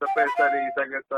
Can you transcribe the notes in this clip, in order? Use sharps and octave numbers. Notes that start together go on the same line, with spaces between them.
G5
F5
B5
F5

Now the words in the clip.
tāpēc arī tagad